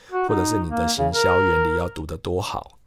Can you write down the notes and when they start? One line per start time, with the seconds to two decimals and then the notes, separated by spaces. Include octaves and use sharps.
0.11 F#4
0.29 D#4
0.69 A#3
0.98 C#3
1.13 A#4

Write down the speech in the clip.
或者是你的行销原理要读得多好。